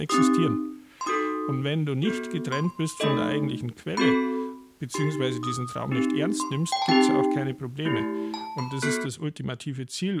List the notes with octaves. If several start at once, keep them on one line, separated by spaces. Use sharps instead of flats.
C4 D#4 G4 D#6
C6
D#4 F#4 A4 D#6
B3 F#4 A4
C6
A3 D#4 A4 D#5
C4 F#4 A4 B5
D#4 G4 C6
D#6
C4 D#4 G4
C6
G5
A5
C4 D#4 G4 G5
A3 E4 G4
A5
B5
B3 F#4 A4 F#6